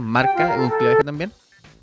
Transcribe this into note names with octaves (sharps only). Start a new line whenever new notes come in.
G4 G5
F4 F5
A#4
A4
A4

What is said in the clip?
marca un claveja también.